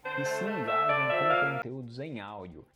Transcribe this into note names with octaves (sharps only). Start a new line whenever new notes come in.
D3 C5
A3
A3
A3 E5
D3 D5
F3 E5
A#3 F5